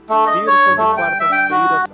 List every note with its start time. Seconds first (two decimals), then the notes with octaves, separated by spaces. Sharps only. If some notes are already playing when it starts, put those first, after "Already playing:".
0.10 A3
0.27 D#5
0.47 C#5
0.78 A3
0.97 G5
1.20 E5
1.32 G5
1.51 F#4